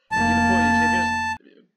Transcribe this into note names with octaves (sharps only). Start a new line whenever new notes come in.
F1 A#3 A5